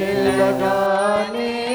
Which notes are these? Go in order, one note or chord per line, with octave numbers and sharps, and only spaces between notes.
C3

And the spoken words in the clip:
लगाने